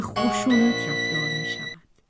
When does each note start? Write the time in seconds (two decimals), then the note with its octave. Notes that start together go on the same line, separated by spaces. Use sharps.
0.16 G#3 F#5 C#6
0.50 A#1 B6